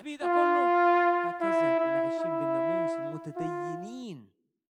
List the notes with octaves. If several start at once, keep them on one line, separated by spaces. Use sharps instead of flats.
F4
E4
E4
E4
F4